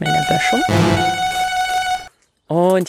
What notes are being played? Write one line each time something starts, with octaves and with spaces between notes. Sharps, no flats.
F#5
G#2 E3 F3
F#5